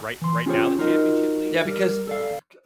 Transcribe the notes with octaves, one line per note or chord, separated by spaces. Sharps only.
E3 C6
C#4 F4 G4 G#4 C5 C#5
D#4 F4 F#4 A#4 D#5
G3 A#4
A4 D5 F5